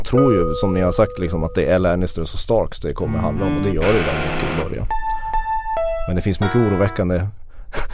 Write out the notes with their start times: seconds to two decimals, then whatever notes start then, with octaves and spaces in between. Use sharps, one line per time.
0.15 B4 D#6
2.99 A2
3.40 D3
3.82 E2 D#3 F4 G#4 C5 F#5
4.90 A5
5.33 A5
5.77 E5
6.42 E4 F#4 A#4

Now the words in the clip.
tror ju som ni har sagt liksom att det är Lannisters och Starks det kommer handla om och det gör det ju väl mycket i början. Men det finns mycket oroväckande